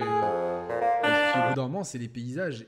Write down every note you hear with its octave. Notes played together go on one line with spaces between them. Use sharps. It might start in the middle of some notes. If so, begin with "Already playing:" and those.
G#4
F2
A#2
A#3
D4
F3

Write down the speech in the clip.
euh, Ouais, et puis au bout d'un moment, c'est les paysages.